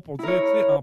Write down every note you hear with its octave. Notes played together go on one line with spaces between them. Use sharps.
E4 A#4 C#5